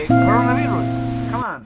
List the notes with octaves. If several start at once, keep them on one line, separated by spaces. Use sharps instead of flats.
A#2 C4 E4 F5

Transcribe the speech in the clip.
coronavirus, come on.